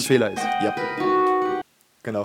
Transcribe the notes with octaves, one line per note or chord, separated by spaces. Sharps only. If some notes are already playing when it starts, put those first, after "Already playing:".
G#5
C5 D#5 F#5 G5
D#5
A#4 B4
D#4 F#4
G4 F#5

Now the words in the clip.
Fehler ist. Ja. Genau.